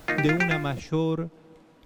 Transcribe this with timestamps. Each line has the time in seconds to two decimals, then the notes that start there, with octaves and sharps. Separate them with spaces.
0.08 D#3 A#3 D#4 F4
0.18 G4
0.29 F4
0.40 G4
0.51 F4